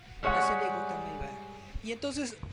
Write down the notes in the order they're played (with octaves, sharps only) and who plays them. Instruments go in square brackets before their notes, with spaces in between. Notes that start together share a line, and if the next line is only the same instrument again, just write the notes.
[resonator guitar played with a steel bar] G3 G#3 C#5 F5 F#5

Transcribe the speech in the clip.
La ¿No? serie de Gotham ahí va. Y entonces,